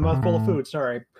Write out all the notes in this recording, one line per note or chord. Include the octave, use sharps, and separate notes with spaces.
F2
C3
A2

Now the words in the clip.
mouthful of food. Sorry.